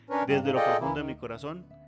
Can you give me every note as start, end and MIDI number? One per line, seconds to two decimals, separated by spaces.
0.10 0.23 61
0.10 0.23 62
0.10 0.23 70
0.10 0.23 71
0.10 0.23 73
0.27 0.40 43
0.27 0.40 48
0.27 0.40 55
0.40 0.51 44
0.40 0.51 49
0.56 0.77 65
0.56 0.77 68
0.56 0.77 69
0.56 0.77 74
0.56 0.77 75
0.56 0.77 79
0.80 0.93 52
0.80 0.93 58
0.80 0.93 64
0.95 1.12 51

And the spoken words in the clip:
Desde lo profundo de mi corazón,